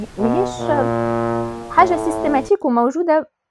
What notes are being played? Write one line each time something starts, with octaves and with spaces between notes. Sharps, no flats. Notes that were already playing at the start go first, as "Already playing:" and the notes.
B2
A#2
A2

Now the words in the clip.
ماهيش حاجة systématique وموجوده